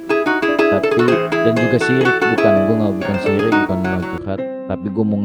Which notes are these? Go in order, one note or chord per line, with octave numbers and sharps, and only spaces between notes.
E4 G#4
D#4 F#4
E4 G#4
E4 G#4
A4
G#4
F#4 A4
A2 E3 G#4 C5
E4 G#4
G#4 C5
F#4 A4
G#4
F#4 A4
F#4 A4
E4 G#4
A2 F#3 C#5
C5
A4
G#4
D#4 F#4
F#3
F#3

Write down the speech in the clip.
tapi dan juga sirik bukan gue nggak bukan sirik bukan mau curhat, tapi gue mau